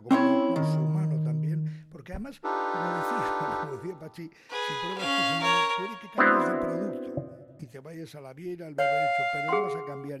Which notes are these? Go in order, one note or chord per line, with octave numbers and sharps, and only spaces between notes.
C4 C#4 E4 C#5
D#3
D4 D#4 F4 G4 A4 B4
G#4 B4
C#4 F5
A#4 C#5
B3 C4 D4 E4 F#4 C5
C#5 F5
G#4 F#5 C6